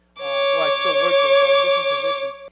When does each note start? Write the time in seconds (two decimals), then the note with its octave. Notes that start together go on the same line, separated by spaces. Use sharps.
0.21 C#5 D6